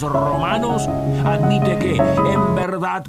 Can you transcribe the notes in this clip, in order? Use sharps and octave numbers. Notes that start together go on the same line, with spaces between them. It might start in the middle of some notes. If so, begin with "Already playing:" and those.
C#2 C#5 E5
C#2 E5 G#5
G#3 E5 G#5
C#3 D#5 F#5
C#2 D#5
C#3
G#3 D#5
C#3 D#5 F#5
G#3 D#5
F#1
F#1 C#5 E5
G#3 B5 D#6
G#3 B5 D#6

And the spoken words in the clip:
romanos, admite que, en verdad